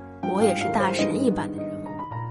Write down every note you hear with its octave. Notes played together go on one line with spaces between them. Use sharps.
G2 F3 G5
G5
F5
F5
C5
G2 D#3 D#5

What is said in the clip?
我也是大神一般的人物。